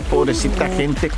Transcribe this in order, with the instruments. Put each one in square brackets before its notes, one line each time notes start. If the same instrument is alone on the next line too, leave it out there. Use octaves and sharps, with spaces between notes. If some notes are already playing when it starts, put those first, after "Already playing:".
[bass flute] F#4
E4
G#3
F#3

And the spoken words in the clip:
pobrecita gente